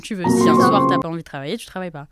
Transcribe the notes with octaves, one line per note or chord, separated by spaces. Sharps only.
C2 A#2 F#3 A#3 A#5
C6
C#3 F#3 C4 F4 C#6
C6